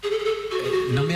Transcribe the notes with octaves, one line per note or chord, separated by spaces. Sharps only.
G#4
A4
G#4
A4
F#4
G#4
F#4
G#4